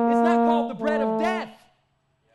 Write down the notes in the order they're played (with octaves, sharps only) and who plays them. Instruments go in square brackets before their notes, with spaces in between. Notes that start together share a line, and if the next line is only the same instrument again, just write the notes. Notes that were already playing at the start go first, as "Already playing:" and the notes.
Already playing: [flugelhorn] A#3
A3